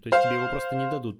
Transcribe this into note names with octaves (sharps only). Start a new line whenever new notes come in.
C5 F5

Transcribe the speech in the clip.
То есть тебе его просто не дадут.